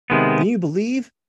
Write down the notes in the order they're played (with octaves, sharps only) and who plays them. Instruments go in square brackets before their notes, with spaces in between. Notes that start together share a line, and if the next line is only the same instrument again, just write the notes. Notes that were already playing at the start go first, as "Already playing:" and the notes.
[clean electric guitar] C3 D#3 G#3 B3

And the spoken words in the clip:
Then you believe